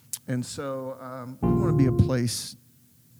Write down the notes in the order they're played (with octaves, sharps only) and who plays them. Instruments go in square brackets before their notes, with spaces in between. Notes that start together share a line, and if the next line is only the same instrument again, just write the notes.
[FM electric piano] A#1 [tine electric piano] D#2 C#3 F4